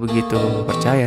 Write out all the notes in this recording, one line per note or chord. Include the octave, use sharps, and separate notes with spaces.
A3 A#3 G#4
A#1 B2 G3 A3 A#4
A1 C4 G4 C#6 D6